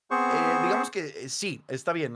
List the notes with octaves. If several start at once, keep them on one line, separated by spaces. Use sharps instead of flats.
B3 C4 G#4 C5 C#6